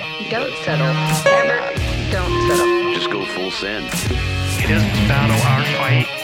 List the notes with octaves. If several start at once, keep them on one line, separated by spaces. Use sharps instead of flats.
D#3
C#5
F4
G#2
G2
G#2
C2
A2
C2
D3
C#5
B2